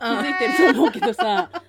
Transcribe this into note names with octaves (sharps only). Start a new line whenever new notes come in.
F#4